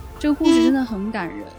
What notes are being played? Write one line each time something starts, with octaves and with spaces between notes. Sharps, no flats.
E4